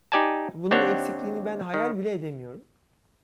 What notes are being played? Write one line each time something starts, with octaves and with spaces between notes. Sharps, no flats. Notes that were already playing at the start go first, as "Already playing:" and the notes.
D#4 G4 D5 G#5 A5
D#2 C4 D4 G4 C#5 F#5
D#3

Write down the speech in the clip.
Bunun eksikliğini ben hayal bile edemiyorum.